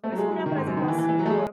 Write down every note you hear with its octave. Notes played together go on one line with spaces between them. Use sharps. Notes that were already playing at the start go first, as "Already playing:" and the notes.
A3
F#3
G#3
F#3
D#3
G#2
F#2
D#3
E3
E3
E3
F#3
A3
G#3